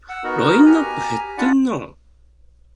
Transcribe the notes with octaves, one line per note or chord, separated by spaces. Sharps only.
F#5 E6
B3 D#4 F#4 A#4
G4 G#5 A#5
D4 E4 F4 D5 F#5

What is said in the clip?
ラインナップ減ってんな。